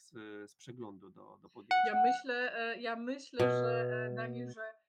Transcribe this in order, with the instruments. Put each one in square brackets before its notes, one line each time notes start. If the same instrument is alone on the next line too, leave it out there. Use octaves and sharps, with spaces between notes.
[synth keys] F#5
[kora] B2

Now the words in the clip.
z, z przeglądu do, do podjęcia. Ja myślę, e, ja myślę, że e, Daniel, że